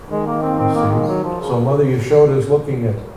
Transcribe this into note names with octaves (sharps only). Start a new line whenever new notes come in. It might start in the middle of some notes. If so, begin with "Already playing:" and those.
D#3 G#3
A#3
C4
C4
A#3
G#3
F#3
F3
C#3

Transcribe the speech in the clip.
You see, so Mother Yashoda is looking at